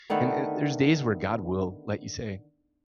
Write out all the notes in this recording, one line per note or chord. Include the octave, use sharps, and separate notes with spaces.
D3 D#3 A3 B3